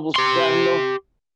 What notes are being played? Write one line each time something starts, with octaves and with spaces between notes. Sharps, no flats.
G4 C6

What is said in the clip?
buscando